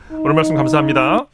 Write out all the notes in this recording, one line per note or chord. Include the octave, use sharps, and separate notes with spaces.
D#4